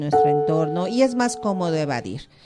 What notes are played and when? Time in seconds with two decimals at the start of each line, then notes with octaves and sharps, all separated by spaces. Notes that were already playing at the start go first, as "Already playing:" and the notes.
0.13 A4 F#5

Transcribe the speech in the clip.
nuestro entorno y es más cómodo evadir.